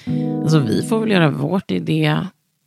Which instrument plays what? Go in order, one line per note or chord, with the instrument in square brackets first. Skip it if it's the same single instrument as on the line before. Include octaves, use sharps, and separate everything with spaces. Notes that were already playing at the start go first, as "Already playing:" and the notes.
[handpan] D#3 G#3 B3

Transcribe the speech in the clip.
alltså vi får väl göra vårt i det.